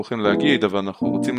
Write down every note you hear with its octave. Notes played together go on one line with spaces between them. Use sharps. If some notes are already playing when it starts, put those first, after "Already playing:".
F3 G#3 B3 E4
B2 F#3 A#3 D4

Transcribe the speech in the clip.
הולכים להגיד, אבל אנחנו רוצים